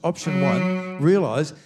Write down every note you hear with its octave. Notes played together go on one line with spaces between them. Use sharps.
F#3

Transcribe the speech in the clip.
Option one, realise